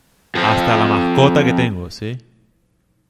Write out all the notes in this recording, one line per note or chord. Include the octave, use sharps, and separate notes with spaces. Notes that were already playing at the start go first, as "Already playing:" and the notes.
F2 F3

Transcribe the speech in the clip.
hasta la mascota que tengo, ¿sí?